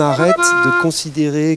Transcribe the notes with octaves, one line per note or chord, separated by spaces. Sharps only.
E5
F4
E5
F4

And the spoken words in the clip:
arrête de considérer